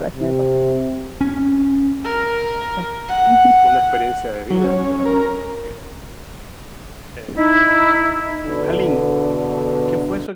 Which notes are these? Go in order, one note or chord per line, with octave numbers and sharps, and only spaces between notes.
C3
C#4
A#4
F#5
F#3
C#4
A#4
D#4 E4
E2 B2 D3